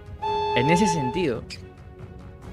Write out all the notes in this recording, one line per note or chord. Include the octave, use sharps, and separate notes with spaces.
G#4 A5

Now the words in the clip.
en ese sentido,